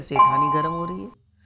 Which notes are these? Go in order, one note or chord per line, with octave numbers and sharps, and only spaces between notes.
G#5 C6